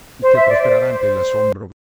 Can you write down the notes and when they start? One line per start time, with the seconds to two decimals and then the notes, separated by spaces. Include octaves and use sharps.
0.23 C5
0.36 E5
0.49 D5
0.62 C5
1.00 C5